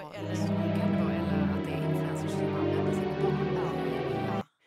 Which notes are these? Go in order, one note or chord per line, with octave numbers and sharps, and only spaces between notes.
G#2 E3 G3 D#4
E4
F2 D3 G3 E4
F#2 D#3 F#3
G2 D3 G3 D#4
F4
D#2 D3 G3 F#4
G4
D#2 C#3 E3 F#4
G4
A2 E3 G3 G4